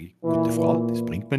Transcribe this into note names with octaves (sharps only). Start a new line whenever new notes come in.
A#2 E3
E3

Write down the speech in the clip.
ich, gute Frau, das bringt mir